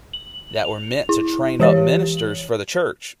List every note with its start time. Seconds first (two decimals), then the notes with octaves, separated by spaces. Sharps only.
0.13 F#7
0.65 F7
1.09 E4
1.60 E3 G4 C#5
2.17 F#7